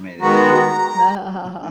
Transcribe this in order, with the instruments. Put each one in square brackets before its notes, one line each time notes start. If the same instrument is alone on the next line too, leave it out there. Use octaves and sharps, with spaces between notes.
[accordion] D#3 G#3 B3 F#4 [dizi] A#5